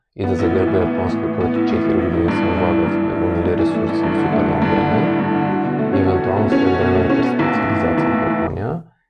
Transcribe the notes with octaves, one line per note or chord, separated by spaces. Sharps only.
B3
A1
A2
E3
B3
A1
A2
E3
B3
A1
A2
E3
A1
A1
G2
E3
A1
A1
G2
E3
A1
A1
G2
E3
A3
A1
G2
D3
A3
A1
G2
D3
A3
A1
G2
D3
F#4
B2
A3
C#4
F#4
B2
A3
C#4
F#4
B2
A3
C#4
B3
B1
A2
E3
B3
B1
A2
E3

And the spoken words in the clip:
и да загърбя японския, който 4 години съм влагал в него, нали, ресурси и супер много време и евентуално след време да търся специализация в Япония